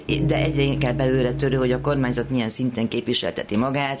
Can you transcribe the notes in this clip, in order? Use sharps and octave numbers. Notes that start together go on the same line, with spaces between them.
A1 C#3 D#4